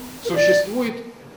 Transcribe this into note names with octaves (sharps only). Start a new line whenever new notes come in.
A#4
F4
D5